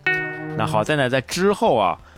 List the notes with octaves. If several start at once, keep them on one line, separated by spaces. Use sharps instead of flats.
D#3 F#4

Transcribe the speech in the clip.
那好在呢，在之后啊，